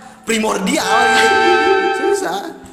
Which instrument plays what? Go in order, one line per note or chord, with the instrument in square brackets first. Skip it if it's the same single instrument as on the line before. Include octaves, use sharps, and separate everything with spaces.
[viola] A4 G5